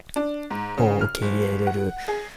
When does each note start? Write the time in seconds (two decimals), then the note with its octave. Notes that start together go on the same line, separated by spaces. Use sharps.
0.16 D4
0.50 G#2
0.78 C#3
1.01 F6
1.22 F#1
1.67 F#5
2.08 G#4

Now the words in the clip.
を受け入れれる